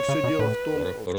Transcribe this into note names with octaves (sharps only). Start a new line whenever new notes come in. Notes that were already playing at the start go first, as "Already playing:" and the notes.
Already playing: C#5
C#3
B2
A2 B4